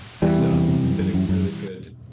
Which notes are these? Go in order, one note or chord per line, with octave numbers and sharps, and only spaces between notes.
E2 E3 G3
C3
E2
C3
F#2
F#2
F#2
F#2